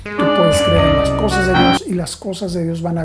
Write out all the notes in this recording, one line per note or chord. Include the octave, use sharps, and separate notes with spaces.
G#3
D4 D5
F#2
C2 F#2 D#5
F#4
A#1 F#2 G5